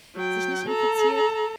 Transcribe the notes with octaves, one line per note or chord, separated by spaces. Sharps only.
F#3 G5
A4 A#5